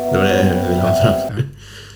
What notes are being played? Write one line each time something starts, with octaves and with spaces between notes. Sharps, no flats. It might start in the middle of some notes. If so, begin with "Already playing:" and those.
Already playing: B2 D5 E5
F#3
G3
C3
E5
F#3 D5
C3 D5